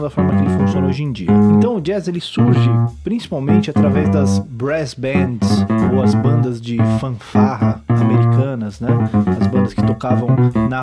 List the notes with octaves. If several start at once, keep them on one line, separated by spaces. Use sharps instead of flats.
F#2
G2
F#2
G2
F#2
G#2
A#2
B2
A#2
G#2
G#2
G2
F#2
G2
F#2
G2
G#2
G2
A2
F#2
G2
G#2
A2
A#2
A2
G#2
A2
A#2
A2
A#2
A#2
A2
G#2
F#2
G2
G2
G#2
A2
A2
C3
B2
A2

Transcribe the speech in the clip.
da forma que ele funciona hoje em dia. Então, o jazz ele surge principalmente através das brass bands ou as bandas de fanfarra americanas, né? As bandas que tocavam na